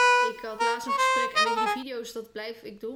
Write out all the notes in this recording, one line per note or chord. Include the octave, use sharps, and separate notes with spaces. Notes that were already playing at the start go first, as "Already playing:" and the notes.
Already playing: B4
A#4
C#5
C5
D#5
A#4
A4
G#4